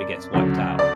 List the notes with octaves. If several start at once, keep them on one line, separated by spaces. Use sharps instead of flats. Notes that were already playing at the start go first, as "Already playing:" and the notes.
Already playing: F#2 D5
D2 C#3 F#3
D5